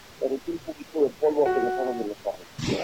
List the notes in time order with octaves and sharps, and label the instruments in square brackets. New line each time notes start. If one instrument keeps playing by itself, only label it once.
[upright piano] F#4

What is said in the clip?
pero sí un poquito de polvo hacia las horas de los tarde.